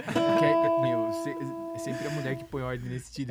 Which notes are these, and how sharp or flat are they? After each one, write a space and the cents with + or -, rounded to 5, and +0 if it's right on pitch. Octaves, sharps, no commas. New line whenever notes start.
E4 +15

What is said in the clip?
Que é- meu, se- é sempre a mulher que põe ordem nesse sentido.